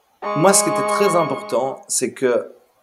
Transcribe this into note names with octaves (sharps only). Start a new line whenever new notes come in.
G#3 C#6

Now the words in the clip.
moi, ce qui était très important, c'est que